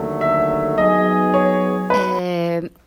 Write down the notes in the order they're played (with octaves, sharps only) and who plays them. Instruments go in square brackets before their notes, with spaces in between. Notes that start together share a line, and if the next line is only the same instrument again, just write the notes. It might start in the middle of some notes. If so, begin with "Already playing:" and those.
Already playing: [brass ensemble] D#2 D3 F#3 A3
[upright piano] E5
[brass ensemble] F#3 B3 D#4 G#4 [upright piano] D#5
[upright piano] C#5
B4